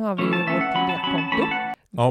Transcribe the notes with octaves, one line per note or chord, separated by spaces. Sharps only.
E3 A3 C#4
A5
E3 A3 C#4 E5
F#5
F#3 C#4 B5
A5
F#3 C#4 B5
A5
E3 A3 C#4 B5
A5
F#5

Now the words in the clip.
har vi ju vårt lekkonto. Ja,